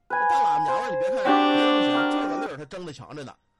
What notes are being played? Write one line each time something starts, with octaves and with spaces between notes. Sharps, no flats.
B4 G#5
C5
C4 D4 F#4 G4
A#4 D6